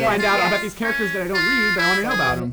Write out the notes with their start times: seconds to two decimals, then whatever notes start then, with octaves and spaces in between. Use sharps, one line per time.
0.19 F4
0.83 C#4
1.34 F4
1.78 E4
2.09 G#4